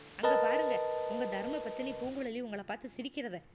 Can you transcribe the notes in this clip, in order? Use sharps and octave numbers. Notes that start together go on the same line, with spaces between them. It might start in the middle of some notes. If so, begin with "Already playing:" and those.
A#4 B4 D#5 A5